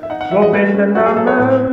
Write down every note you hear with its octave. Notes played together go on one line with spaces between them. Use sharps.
E5
D#4 F#5
F#5
E3 E5
D#5
A3 B4
C#4
F#3 F#4
G#4
F#3 A4
C#5
A2